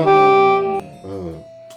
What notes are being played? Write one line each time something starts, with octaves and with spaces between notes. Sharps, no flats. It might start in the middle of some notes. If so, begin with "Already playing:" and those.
G4